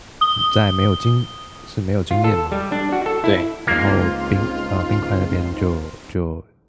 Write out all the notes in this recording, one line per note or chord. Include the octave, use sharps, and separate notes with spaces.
D#6 G7
F4
A4
G3
D4
F#4
A4
E4
C#2 A#3 C4 D#4 F4 C6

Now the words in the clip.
在没有经是没有经验吗？对。然后冰啊、呃、冰块那边就就